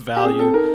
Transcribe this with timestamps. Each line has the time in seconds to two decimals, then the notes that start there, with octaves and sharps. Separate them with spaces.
0.16 G4
0.24 C4 G#4
0.33 C#4
0.39 C4 A4
0.54 D#4 A#4